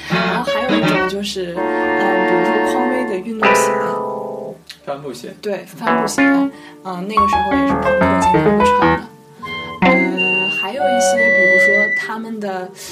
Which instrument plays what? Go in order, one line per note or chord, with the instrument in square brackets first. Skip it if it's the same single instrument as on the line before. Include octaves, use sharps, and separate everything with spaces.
[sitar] A#2 F3 A3
C#5
G3 D#4 C#5
D#3 F3 D4
F#4
[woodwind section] F#3 A3 A#3 D#4 F4
[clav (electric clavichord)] C3 G#3 A3 G4 B4
F#2 E3
[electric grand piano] C#4 [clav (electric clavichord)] F4
[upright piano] C#6
G#5
C#4
D#1
C5
F#2
A5
D#3
G#3
B4
E2
[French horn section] E2 [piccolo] C6
[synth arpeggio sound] F#3 C4 [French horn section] C#4 E4 [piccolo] C7
[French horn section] B2 D#3 A#4 [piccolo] F7
[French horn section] G2 C#5 [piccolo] F#5
[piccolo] B6